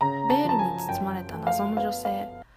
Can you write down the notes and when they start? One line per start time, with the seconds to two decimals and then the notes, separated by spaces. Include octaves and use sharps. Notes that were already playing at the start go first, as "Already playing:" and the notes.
0.01 C#3 A#5
0.30 A5
0.45 F3 A5
0.59 G#5
0.88 F#2 G5
1.32 A3
1.47 F5
1.77 B3 F5
2.05 F5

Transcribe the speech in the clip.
ベールに包まれた謎の女性